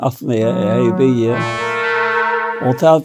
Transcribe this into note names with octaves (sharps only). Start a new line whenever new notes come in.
F#3
A#2 A3
A#4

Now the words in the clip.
at jeg er i byen. Och det